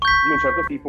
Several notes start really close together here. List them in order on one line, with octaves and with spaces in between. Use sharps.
C#6 G6 B6